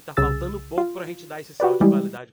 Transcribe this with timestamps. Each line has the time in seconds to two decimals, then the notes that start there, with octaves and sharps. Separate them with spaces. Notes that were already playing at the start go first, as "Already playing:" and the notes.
0.17 C2 C#3 G#4 E6 A6
0.78 F4
1.60 F#4 G4 B4 D5
1.80 E3 G3 G#3 E4 G4